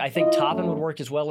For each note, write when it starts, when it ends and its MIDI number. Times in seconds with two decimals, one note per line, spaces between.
0.16 0.45 64
0.16 0.45 65
0.16 0.45 75
0.50 0.76 42
0.50 0.76 57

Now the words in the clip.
I think Toppin would work as well.